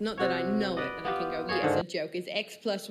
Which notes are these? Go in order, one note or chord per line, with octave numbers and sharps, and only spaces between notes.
C3 F#4 C#5
B4 D5 D#5
B3 F4 G4
F4 G#4 A#4 C#5
G#2 D3 D#3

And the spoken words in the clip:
Not that I know it and I can go, yes, a joke is X plus